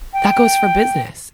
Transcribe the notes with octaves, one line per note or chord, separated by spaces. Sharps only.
G5